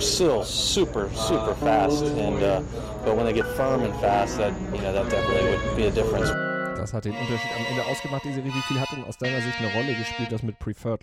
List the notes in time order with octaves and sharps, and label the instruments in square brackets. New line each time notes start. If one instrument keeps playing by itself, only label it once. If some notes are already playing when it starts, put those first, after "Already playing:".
[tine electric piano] D3
[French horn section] A3 B4 [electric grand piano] B3 G4
[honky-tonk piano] F#6
C#3 G#5
[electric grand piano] F2 A#5 [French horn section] C3 E4 [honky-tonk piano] D#4
[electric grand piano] F#3 [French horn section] G3
[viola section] C#5
[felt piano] D#3 [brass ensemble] F#3 C4 C#5 [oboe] E5 [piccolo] F#6
[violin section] A#3 C#5 A#5 B5 B6
F5 A5 B5 D#6 F#6
[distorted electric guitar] A#3